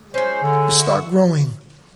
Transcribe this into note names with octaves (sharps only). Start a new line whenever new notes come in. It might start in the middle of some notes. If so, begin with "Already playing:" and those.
G#3 C#4 C5
D3
F#4 E5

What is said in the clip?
You start growing.